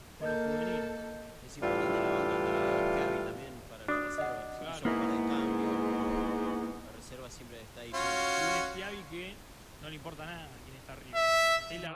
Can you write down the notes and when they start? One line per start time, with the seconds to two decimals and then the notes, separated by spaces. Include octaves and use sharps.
0.21 A#3 A4 A#4 D#5 G6
1.62 A2 E3 G3 D4 F4
3.88 D4 F#4 D6 D#6
4.18 D#5 F#5
4.85 G#2 G#3 A#3 B3 E4 A#4
7.94 C#4 F4 F#4
11.15 E5